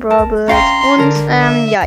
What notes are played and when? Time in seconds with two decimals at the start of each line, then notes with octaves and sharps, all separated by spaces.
0.10 A#4 A5
0.48 C#4 F5 G5 A#5 C6
0.98 D3 A4 A#4
1.41 E5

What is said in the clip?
Brawl Und ähm, ja,